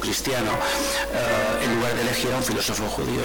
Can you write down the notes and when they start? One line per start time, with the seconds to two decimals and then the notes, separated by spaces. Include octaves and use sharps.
0.49 D4 C#5 B5
1.27 A#3 D4 F4 D5
1.64 C5 D#5 E5